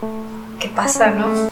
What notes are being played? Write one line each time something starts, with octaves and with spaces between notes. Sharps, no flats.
A3
C#4
C#4
A3
G#3
A3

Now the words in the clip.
¿qué pasa, no?